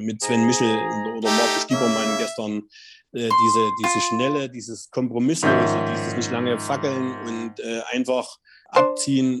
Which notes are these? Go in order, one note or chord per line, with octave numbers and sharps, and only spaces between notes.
G#2 G#4 A#5
A3 D#4 G4
C#3 A#3 E4 E5
C6
F4
G#2 D#3 F3 C#4 E5 G6
D4 C5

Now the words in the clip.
mit Sven Michel oder Marco Stiebermann gestern, äh, diese, diese schnelle, dieses kompromisslose, dieses nicht lange fackeln und äh, einfach abziehen